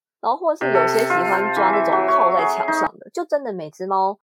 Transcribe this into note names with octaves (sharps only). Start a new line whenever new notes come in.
C3
A4
F4
C5
E3
E5
F#3
C#5
G#4
D#4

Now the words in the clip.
然后或是有些喜欢抓那种靠在墙上的，就真的每只猫